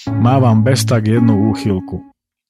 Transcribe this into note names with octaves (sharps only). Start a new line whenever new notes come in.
A2 C#4
C#4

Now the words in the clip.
mávam bez tak jednu úchylku.